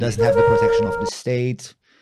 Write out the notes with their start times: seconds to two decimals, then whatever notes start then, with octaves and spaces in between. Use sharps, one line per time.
0.18 A#4
0.26 C#5
0.34 A#4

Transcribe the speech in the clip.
doesn't have the protection of the state.